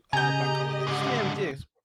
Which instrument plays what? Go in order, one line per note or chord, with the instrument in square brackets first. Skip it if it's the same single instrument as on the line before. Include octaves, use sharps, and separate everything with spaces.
[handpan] C#3 [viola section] G4 D#5 [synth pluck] G#5 G6 [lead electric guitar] A#5
[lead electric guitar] G#2 D3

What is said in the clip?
uh, bank holidays. Yeah, we do.